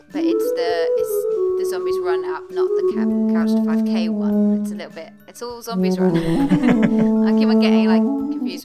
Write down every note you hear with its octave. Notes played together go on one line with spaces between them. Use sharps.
D4
E4
A4
B4
B4
A4
B4
A4
G#4
A4
F#4
F#4
G#4
F#4
A3
G#3
F#3
F#3
E3
E3
C#4
D4
B3
A3
A3
C#4
D4
B3